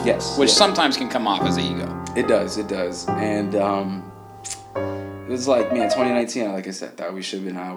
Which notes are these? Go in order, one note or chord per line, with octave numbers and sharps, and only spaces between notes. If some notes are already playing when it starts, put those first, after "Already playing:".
Already playing: C2 C3 F3 G4
G#4
F2 C#3 F3 G4
G#4
G#2 F3 G4
G2 G3 C#5
C#5
D#5
F5
D#5
G4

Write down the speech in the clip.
Yes, Which yeah. sometimes can come off as an ego. It does, it does. And um, it was like, man, 2019, like I said, thought we should have been out.